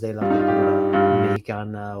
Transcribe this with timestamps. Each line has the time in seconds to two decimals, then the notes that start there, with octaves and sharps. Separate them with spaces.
0.21 G2 G3 F4
0.30 D#4
0.39 F4
0.48 G4
0.57 G2 G3
0.93 G2 G3 F4